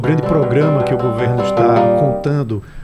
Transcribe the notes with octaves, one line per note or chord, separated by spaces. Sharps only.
B2
G3 C4
B2
G3 C4
B2
G3 C4
B2
G3 C4
A#2
G3 A#3 D#4